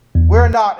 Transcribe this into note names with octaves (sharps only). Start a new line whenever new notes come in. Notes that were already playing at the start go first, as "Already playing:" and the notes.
E2